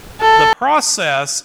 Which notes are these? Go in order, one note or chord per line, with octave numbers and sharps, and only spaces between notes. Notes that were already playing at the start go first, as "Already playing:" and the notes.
A4